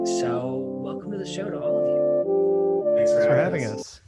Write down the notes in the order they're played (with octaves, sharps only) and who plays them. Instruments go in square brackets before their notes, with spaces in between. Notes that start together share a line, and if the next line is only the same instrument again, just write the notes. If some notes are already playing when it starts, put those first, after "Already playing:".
Already playing: [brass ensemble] F2 F3 A3 C4 F4
G2 G3 C4
D2 D3 F3
D3 A3 C4 F4 D5
G2 F3 D4 G4
D3 A3 F4 D5
D3 G3 C4 A4